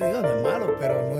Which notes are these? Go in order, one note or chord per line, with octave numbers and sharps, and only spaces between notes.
C5 E5
A#4 D5
A4 C5
A4
E5
A#4 D5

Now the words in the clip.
digo, no es malo, pero no